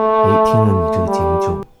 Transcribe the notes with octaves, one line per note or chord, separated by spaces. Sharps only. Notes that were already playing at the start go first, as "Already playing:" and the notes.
Already playing: A3
A3
G3